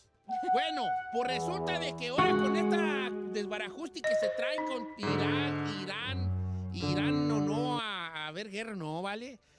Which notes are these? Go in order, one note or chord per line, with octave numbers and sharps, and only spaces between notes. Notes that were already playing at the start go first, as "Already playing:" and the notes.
F#5
E2 E3
G#3 F#4
D#5
C5
D#4
G#2 D3
F#2
D3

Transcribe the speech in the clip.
Bueno, pues resulta de que ahora con esta desbarajuste que se traen con Irak, Irán, Irán o no a, ver guerra, no, ¿vale?